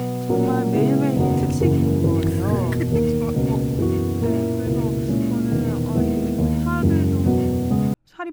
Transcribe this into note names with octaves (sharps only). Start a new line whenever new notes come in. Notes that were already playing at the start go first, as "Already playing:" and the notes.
Already playing: B2 F#3 B3
A#2 F#3 A#3 C#4
C#3 G#3 B3 E4 G#4
F#1 E2 D#3 F#3 B3
F#2 C#3 E3 A#3 C#4
G#1 F#2 E3
E1 E2 B2 A#3
D#2 D#3 A#3
C#2 B2 A#3 C#4
F#2 E3 B3 F#4
A#2 A#3 C#4 E4
C#2 B2 A#3 E4
A#2 G#3 C#4 E4
E1 E2 D#3
D#2 D#3 G#3 B3 E4
D#2 D#3 A#3
F#1 F#2 E3 G#3
E2 B2 F#3
C#3 G#3 B3